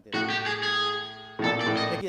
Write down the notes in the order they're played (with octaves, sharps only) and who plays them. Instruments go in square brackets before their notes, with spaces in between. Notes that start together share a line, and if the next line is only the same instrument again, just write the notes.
[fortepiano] A2 [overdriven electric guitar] F#4
[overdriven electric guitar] G4
G#4
G#4
[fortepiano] A2
[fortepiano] A#2 [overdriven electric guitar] A4
[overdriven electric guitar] D5
[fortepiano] A2
[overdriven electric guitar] D#5